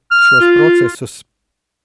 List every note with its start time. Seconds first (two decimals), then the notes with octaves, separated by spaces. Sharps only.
0.11 F6
0.40 F4